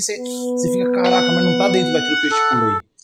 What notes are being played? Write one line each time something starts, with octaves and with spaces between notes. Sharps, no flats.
B3 B4
F#5
A4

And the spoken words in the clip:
Você, você fica, caraca, mas não tá dentro daquilo que eu estipulei.